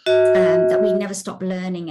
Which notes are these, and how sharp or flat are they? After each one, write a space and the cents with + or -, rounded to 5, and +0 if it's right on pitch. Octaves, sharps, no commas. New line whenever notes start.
F#4 +0 D#5 +40